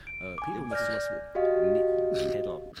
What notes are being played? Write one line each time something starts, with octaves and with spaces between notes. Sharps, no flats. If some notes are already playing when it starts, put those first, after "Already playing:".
D7
G#5 D6
D5 F6 G6 A#6
F#4 G4 D#5 F5